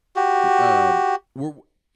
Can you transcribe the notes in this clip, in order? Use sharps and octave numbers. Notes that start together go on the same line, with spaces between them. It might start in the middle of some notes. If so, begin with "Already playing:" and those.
F#4 G4